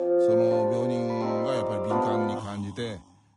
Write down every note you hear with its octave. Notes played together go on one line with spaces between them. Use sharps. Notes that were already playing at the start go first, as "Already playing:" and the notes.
Already playing: F3 C4 F4 D6
G3 D4 F4
B5
G3 C4 D#4 C6
D6
B3 D4 F4 D6